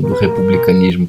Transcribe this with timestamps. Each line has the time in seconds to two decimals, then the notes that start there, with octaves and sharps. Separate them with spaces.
0.02 B2 A#4
0.11 B4
0.21 A#4
0.27 F#3 A3
0.52 B2